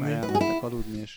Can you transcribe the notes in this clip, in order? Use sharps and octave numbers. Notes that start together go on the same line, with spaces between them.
B4
F#4
G#4
E4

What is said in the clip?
már elmentek aludni, és...